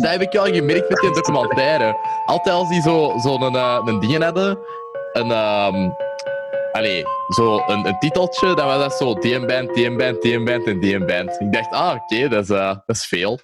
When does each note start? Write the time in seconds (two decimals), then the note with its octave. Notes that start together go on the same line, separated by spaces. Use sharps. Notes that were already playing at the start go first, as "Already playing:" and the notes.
Already playing: C#5 F5
0.20 C#5
0.46 A4
0.72 C5
0.99 C6
1.25 A5
1.52 A5
1.78 A5
2.04 A5
2.31 F5
2.57 A5
2.84 F5
3.10 A5
3.36 A5
3.63 C#6
3.89 A#4
4.15 A#4
4.42 A#4
4.68 C#6
4.95 C#5
5.21 A5
5.47 A5
5.74 C#5
6.00 C#5
6.27 C#5
6.53 C#5
6.79 C#5
7.06 C6
7.32 C6
7.58 F#5
7.84 F#5
8.11 C5
8.37 C6
8.64 F#5
8.91 C5
9.17 F4
9.43 C5
9.69 F4
9.96 A4
10.22 F4
10.49 F4
10.75 F4
11.01 C5
11.28 F5
11.54 A5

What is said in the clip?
dat heb ik wel gemerkt met die documentaire. Altijd als die zo'n zo een, eh, een dingen hadden, een, ehm allee, zo een, een titeltje, dan was dat zo DM-band, DM-band, DM-band en DM-band. Ik dacht, ah, oké, dat, is, eh, dat is veel.